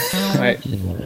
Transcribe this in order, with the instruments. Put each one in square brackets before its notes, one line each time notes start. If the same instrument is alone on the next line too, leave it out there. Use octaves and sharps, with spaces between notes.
[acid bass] F#3
G3